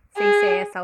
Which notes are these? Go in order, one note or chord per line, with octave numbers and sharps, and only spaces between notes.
G#4